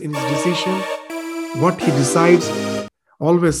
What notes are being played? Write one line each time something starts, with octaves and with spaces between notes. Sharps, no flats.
D#4 A#4 C#5 D5 A5 C#6
E4 D7
B3 D4 E4 F4 G4
G#2 C3 A#4 D#5 D#6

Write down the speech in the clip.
in his decision. What he decides always